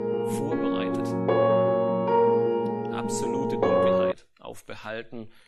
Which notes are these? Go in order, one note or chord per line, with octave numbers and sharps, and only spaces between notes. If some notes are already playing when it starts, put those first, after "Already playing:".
Already playing: A#2 G#3 A#4
A#2
G#3
A#2 C#4
F#3
A#2
F#3
A#2 C#5
F#3
A#2
F#3
A#2 A#4
G#3
A#2
G#3
A#2
G#3
A#2
G#3
F#2 C#5
F#3